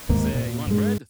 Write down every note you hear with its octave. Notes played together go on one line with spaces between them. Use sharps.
D#2 G#2 A#3
A#2
G2 G#3